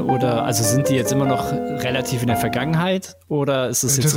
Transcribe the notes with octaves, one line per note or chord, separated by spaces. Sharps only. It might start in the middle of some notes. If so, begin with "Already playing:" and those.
Already playing: B3
G5
D3
F5
G2 D5
C5
G#3 D5
F5
B3
C2
B1 F5